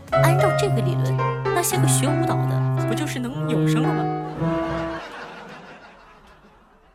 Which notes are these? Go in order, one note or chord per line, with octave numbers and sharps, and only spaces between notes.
C#3 E5 F#5
D#5 F5
C3
A#4 C5
G4 A4
C3 F#4 G#4
E4 F#4
C3
E4 F#4
D#3
F#4 G#4
E3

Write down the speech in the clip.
按照这个理论，那些个学舞蹈的不就是能永生了吗？